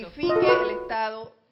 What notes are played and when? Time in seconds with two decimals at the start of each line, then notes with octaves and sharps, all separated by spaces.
0.23 F4
0.29 D#5
0.36 A4
0.42 F#4
0.49 B4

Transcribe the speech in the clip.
certifique el estado